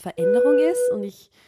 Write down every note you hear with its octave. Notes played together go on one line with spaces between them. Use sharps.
B4